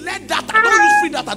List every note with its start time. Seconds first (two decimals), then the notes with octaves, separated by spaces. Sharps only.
0.54 A4
0.62 A#4
0.70 A4
0.78 G#5